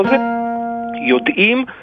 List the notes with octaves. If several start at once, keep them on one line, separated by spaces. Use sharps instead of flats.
A#3 F5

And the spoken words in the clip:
הזה, יודעים